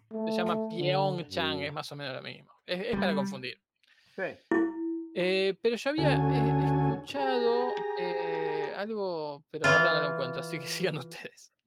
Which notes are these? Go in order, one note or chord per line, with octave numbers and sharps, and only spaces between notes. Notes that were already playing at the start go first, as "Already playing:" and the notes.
A3
D3
F#2
G3
E4
D2 D3 C#4 F#4 A4 G#5
G4 G#4 A#5
E3 F4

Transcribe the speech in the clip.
Se llama Pyeongchang, es más o menos lo mismo. Es, es para confundir. Sí. Eh, pero yo había eh, escuchado eh, algo, pero ahora no lo encuentro, así que sigan ustedes.